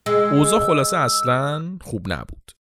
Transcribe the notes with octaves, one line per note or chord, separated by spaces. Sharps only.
G#3 E6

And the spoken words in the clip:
اوضاع خلاصه اصلا خوب نبود.